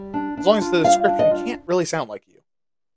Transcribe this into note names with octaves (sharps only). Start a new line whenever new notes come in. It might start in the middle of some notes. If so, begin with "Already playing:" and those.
Already playing: G3
D4
D4
F4
G3 F5
D4
D#5
F4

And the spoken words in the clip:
As long as the description can't really sound like you.